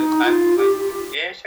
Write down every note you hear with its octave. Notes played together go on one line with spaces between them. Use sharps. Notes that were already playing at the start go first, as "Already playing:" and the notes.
Already playing: D#4
F4
G4